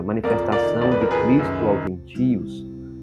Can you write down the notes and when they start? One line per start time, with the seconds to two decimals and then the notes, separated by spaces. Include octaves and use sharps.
0.24 F2 A#4 D5
0.44 F2
0.52 A#4 D5
0.63 D#3
0.81 F2 D5
0.92 B4
1.01 F2 A#4
1.11 G#4 B4
1.19 D#3
1.39 F#2
1.59 D#3